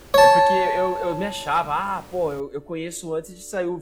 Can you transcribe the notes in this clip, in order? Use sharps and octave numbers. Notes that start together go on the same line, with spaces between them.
C#5 A5